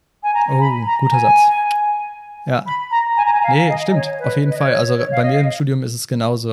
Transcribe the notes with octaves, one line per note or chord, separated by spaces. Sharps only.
G#5
A#5
B5
A#5
G#5
B5
A#5
G#5
A#5
G#5
F5
D#5
C#5
B4
D#5
C#5
C#5
F5
D#5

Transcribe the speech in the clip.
Oh, guter Satz. Ja. Nee, stimmt, auf jeden Fall. Also bei mir im Studium ist es genauso.